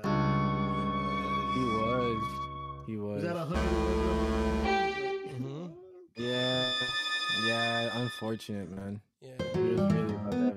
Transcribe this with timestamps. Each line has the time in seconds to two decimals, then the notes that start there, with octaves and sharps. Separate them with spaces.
0.04 C#2 G3 D4 C#6
3.54 G#1 C#2 A2 A3
4.64 G4
6.21 D#6 A6
9.39 C5
9.54 F#3
9.77 G3
9.90 E3
10.09 G#2
10.32 B3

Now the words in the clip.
have a game. He was. He was. He He was. was at 101 yards in a TD. Like, Mhm. yeah. Yeah, unfortunate, man. Yeah. He was really about to have